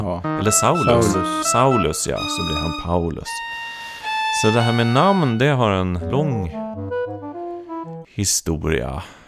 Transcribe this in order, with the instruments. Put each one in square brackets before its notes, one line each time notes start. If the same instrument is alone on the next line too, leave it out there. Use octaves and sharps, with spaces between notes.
[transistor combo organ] D#3
E5
E6
F2
D#4
E5
E5
[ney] D4 [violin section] D#6
[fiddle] A#5
A5
F#5
[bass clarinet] E2
F#3
D#3
A3
G2
B4
G#2
D4
F4
E4
E3